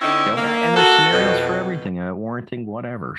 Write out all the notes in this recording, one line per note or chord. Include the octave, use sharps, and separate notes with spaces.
D3 C4 C#4 D#4 E4
A#3
F#4 A4
F2 B2